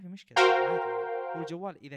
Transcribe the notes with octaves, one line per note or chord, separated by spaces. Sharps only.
F#4 A#4 C5 F5 G5